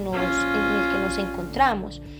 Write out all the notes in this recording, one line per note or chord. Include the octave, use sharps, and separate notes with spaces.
C#4 F4